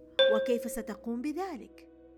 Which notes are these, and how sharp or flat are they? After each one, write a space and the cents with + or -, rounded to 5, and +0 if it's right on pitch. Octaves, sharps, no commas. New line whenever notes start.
C5 +30